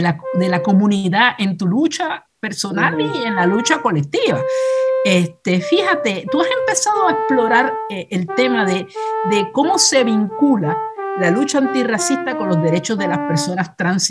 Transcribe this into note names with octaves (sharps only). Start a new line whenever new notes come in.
C5
A#4
C5
D5
C5
A4
G4
A4
A4
G4
A4
A4
G4
G4
F4
D#4
D4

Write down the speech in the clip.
la, de la comunidad en tu lucha personal y en la lucha colectiva. Este, fíjate, tú has empezado a explorar eh, el tema de, de cómo se vincula la lucha antirracista con los derechos de las personas trans